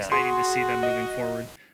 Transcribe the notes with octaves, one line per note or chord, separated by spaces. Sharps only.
F#4 G#4 C6
D#5